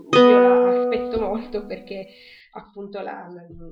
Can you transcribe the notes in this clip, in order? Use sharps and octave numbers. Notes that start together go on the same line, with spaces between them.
B3 D#5